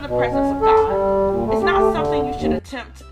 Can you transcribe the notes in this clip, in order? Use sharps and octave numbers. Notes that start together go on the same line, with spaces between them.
B2
C#4
A4
G3
A#2
A3
G4
A3
D3
D#2